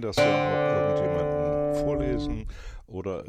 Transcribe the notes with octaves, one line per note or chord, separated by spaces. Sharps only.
D3 C4